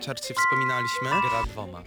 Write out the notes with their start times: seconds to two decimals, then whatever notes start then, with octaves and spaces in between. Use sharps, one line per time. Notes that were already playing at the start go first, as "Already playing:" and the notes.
0.37 C6 F6 B6
1.11 B5 D6 A6 E7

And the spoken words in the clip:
czarcie wspominaliśmy. Gra dwoma.